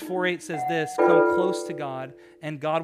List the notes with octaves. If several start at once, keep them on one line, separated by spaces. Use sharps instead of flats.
D#4
F#5
D#4 F4 A4 B4 D5 G5